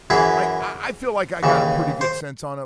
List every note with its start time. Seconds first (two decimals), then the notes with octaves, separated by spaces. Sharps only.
0.10 F#2 E3 E4 G#4
1.43 D#2 C#3 E3
2.01 C5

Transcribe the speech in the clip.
like I, feel like I got a pretty good sense on it.